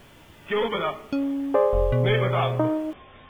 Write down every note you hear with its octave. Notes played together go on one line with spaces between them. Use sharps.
C#4
G#4 C5 D5
F1
B2
D#4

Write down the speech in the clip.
کیوں بتا نہیں پتا آپ کو۔